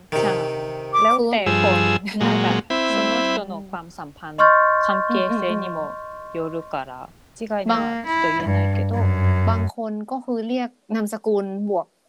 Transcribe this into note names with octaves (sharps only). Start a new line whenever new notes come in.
C3 D#3
D6
G2 F3 G#4 E6
A#2 F#3 G#3
C4 E4 B5
D#5 C6 C#6 F6 G6 A6
A#3
E4
G2
F#2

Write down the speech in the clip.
ใช่แล้วแต่คนแล้ な วน か ก็ その人のความสัมพันธ์関係性にもよるから違いにはちょっと言えないけど、บางคนก็คือเรียกนามสกุลบวก